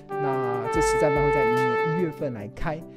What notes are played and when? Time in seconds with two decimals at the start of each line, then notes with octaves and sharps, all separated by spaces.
0.10 G4
0.65 A4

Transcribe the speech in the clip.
那这实战班会在明年一月份来开。